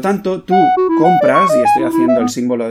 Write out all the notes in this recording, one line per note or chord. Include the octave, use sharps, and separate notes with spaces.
F#5
F#4
E4
F#5
D5
C#6
D#5
G#5
E4
E4
E5
B3